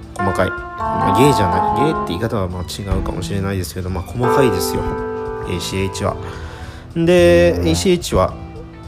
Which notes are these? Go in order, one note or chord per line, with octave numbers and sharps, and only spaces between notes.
F4
A3
C4
G#3
F4
E3
B3 G4 A4
F2